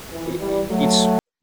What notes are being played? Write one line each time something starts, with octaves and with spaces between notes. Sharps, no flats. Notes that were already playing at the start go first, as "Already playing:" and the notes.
E3
E3 G3
F#3 A3